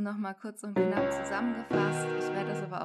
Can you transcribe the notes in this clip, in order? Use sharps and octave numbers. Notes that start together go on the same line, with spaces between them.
F#3
C#2 C#4
B2 D#3